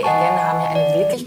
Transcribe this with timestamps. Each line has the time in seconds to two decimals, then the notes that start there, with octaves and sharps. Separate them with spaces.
0.03 D#5 F#5 G#5 A5 C#6
0.75 D5